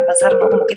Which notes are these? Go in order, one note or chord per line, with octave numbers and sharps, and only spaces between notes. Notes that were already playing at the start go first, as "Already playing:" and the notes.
Already playing: C5
C5
A#4
A4
A#4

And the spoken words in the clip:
de pasar, ¿no? Como que